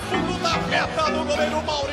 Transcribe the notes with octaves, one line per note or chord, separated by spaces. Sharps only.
F3 A3 B3 D4 D#4 F4
E3 F#3 G4 F5 F#5 G#5
B4 C#5 D#5 F5 F#5 A#5
G3 B3 F#4 G4 C#5
A#3 A4 F#5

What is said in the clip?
fundo da meta do goleiro Mauro